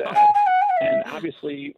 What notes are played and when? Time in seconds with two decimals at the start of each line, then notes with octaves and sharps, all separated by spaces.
0.15 G#5
0.34 G#5
0.46 F#5
0.61 G#5
0.69 F#5
0.76 E5